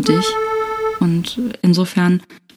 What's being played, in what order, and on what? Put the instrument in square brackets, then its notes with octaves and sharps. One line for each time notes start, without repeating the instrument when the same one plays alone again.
[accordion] A4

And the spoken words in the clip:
dich. Und insofern